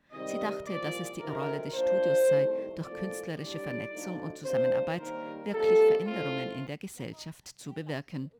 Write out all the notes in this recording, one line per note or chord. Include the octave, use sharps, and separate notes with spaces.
C3 D#3 G3 D#5
C2 A#2 F3 D5
D2 C3 D#3 A#4
A#2 F3 A#3 D4 C5
C2 C3 D#3 A3
C2 A#2 F3 A3 D5
A2 G3 D4 D5
D2 D3 F3 A3 D#4
C3 D#3 A#3 D4 C5
D#2 D#3 G3 A#3 A#4
F2 C3 G3 A#3 D#4 A4
C2 A#2 A3 C4 F4